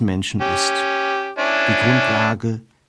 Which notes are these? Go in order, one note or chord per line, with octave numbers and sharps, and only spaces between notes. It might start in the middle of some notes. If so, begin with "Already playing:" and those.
C#4 G4
C#4 D4 E4